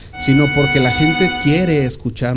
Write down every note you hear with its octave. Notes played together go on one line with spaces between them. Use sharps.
B3 F#5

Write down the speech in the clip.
sino porque la gente quiere escuchar